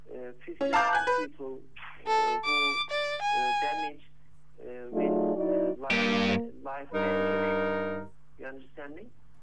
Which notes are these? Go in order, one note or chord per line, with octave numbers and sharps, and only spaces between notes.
C#4
F5 A5 A#5 D6 G6
G#5 F#6
B4
A4
D6
D5
G#5
F#3 A3 D#4 F4 G#4 D5
F#3 D#4 E4 F#4 D5
G2 A#3 G4
G2 D#4 A#4